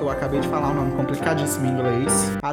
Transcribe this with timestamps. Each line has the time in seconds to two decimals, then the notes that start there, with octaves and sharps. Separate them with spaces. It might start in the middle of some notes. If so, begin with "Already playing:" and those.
Already playing: F2 C3 F3 D5
0.13 C5
0.34 F2 C3 F3 C5
0.56 G4
0.68 G4
0.77 F4
0.99 D4
1.20 G2 G3 F4
1.42 D4
1.64 F4
1.78 F4
1.85 G4
2.06 G2 G3 A#4